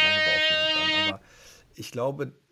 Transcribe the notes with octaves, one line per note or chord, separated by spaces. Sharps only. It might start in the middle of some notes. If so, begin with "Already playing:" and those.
Already playing: D#4